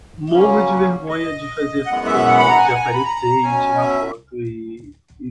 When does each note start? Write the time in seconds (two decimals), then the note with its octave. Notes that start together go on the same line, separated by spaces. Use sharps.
0.30 C#3 F#3 A#3 C#4
1.09 D#5
1.86 F#2 E3 G#3 B3 F#5
2.06 E5
2.26 F#5
2.39 B5
2.48 A#5
2.57 G#5
2.65 F#5
2.75 G#5
2.84 A#5
2.94 B5
3.04 A#5
3.43 B2 F#3 C#4 G#5
3.82 E5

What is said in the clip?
morro de vergonha de fazer essas coisas, de, de aparecer e tirar foto e, e